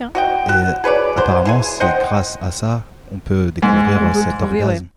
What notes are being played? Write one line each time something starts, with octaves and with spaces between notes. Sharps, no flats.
F#4 D#5 G5
F#4
G#4 B4 C#5 D5
F#3 C5
E3 G#4 G#5
C5 D#5 F#5 G5
G#2